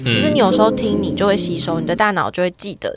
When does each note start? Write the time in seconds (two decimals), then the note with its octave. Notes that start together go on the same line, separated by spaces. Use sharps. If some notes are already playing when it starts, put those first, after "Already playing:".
Already playing: C3
0.11 F3 A#3
0.31 G#2
0.50 D#3 G#3 C4 D#4
0.70 F1
0.90 F2 D#3 F#3 C#4
1.10 A#1
1.29 G#2 F3 G#3 C#4
1.49 C3
1.68 D#3 F#3 A#3 C#4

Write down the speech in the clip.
其实你有时候听，你就会吸收，你的大脑就会记得。